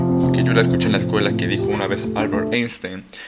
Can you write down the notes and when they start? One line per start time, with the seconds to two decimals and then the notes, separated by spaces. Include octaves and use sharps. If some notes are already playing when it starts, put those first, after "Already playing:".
Already playing: C3 F3
0.09 C4
0.23 C3
0.38 C3
0.54 F3
0.69 C4
0.84 A2
0.98 C4
1.14 F4
1.29 A2
1.44 F4
1.59 G4
1.73 G4
1.89 A3
2.04 A3
2.18 D4
2.33 A3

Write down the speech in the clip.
que yo la escuché en la escuela, que dijo una vez Albert Einstein,